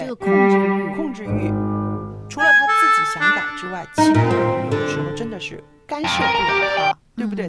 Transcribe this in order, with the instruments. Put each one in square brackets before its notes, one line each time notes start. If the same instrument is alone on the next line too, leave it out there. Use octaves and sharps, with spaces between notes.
[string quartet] G3
[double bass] G#1
[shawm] G#5
A4
D4
[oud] D#4
A#2
C4
D3
[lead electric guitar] F2
A#4
A#5
G4
D5
G5